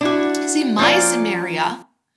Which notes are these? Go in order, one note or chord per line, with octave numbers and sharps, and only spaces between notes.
D4 E4 F#4
F3 A#3 C#4 F4 D5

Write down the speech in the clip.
See, my Samaria